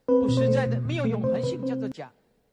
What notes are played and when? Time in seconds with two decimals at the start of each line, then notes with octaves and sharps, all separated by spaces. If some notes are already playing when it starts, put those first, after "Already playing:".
0.08 C4 B4
0.28 B2
0.37 C5
0.48 A3
0.66 B2
0.85 B2
1.05 A3
1.24 C3 C5
1.43 C3 B4
1.63 C4 C5